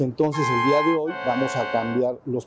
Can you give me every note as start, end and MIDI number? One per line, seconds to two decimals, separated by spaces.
0.33 0.94 69
0.33 0.94 79
0.33 0.94 80
0.33 0.94 84
1.08 1.99 57
1.08 1.99 61
1.08 1.99 72
1.08 1.99 73
1.08 1.99 78